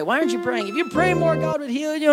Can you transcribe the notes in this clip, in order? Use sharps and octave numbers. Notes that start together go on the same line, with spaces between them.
F4
E6
D#2 C5